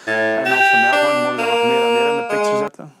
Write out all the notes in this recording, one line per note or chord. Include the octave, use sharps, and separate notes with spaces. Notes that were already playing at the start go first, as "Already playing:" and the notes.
A2
G4
D4
A#3
G#3